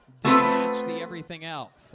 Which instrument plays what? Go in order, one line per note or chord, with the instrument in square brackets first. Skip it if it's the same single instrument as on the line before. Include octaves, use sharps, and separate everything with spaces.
[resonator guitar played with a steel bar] A3 B3 C4 F4 B4